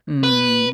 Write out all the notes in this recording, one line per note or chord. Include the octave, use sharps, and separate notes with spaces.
B4